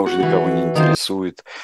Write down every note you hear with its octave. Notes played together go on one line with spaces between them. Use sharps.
F#4
E3 F#4
D#3 F4 C5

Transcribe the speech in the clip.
уже никого не интересует,